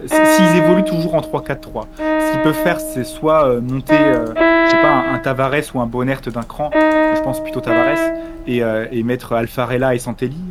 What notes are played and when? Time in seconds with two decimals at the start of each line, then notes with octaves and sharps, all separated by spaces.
0.11 D#4
2.01 D#4
3.90 D#4
4.37 E4
6.73 D#4
7.68 E4